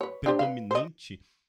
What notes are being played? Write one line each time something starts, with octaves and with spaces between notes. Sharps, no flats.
B4 C#5
D4 G4 C5
B4 F5
C5 D#5